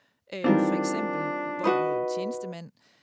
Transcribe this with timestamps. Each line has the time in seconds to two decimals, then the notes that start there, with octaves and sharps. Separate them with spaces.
0.44 D#3 E3 G3 C4 D4 F4 A#4
1.64 F#4 B4 D#5